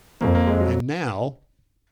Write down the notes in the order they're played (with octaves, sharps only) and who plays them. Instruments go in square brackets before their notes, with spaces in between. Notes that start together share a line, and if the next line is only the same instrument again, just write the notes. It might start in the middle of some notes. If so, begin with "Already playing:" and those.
[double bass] F2 [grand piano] A#3
[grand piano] A#3
G#3
F#3